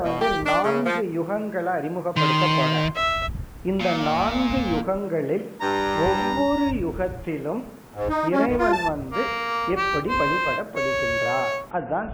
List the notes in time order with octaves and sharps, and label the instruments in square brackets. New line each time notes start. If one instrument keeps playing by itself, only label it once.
[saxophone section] B2
G4
D4
C#3
F3
[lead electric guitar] D#3 [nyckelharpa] C6
[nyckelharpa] E5
[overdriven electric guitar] A#2
[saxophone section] G2 [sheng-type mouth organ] A#5
[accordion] G#2
D#4
C#4
D#3
F4
A5
[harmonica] A#3
G4
C5
C#5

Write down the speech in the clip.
வந்து நான்கு யுகங்களை அறிமுகப்படுத்த போறார். இந்த நான்கு யுகங்களில் ஒவ்வொரு யுகத்திலும் இறைவன் வந்து எப்படி வழிபடப்படுகின்றார்? அதுதான்